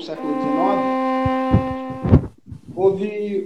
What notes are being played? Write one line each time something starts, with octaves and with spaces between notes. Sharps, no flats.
C4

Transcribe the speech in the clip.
século XIX, houve